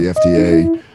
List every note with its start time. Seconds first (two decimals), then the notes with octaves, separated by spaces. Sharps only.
0.16 D#5
0.38 D#4
0.52 E4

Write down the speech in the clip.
the FDA